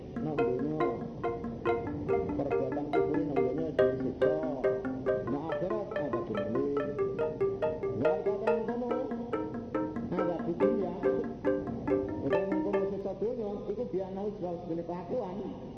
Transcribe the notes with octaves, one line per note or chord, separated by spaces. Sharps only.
A#3
F4 A#4 F5
A#3
F4 A#4 F5
A#3
F4 A#4 F5
A#3
F4 A#4 F5
D4
G4 A#4 F5
D4
G4 A#4 F5
D4
G4 A#4 F5
D4
G4 A#4 F5
C4
G4 C5 D#5
C4
G4 C5 D#5
C4
G4 C5 D#5
C4
G4 C5 D#5
F4
A4 D5
F4
A4 D5
F4
A4 D5
F4
A4 D5
G4
A#4 D#5 A5
G4
A#4 D#5 A5
G4
A#4 D#5 A5
G4
A#4 D#5 A5
A#3
D#4 A4 C5
A#3
D#4 A4 C5
A#3
D#4 A4 C5
A#3
D#4 A4 C5
A#3
D4 G4 C5
A#3
D4 G4 C5
A#3
D4 G4 C5
A#3
D4 G4 C5
D#4
G4 D5 A5
D#4
G4 D5 A5